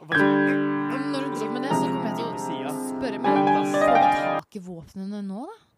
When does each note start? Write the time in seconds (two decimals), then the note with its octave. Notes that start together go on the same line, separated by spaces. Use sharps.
0.12 G#6
0.15 D3 G3 G6
1.70 C3 F3 G#3 A#5
3.24 D3 G3 G#5
3.36 G5
3.47 G#5
3.74 D5
3.81 D#5
3.88 F5
3.95 G5
4.02 G#5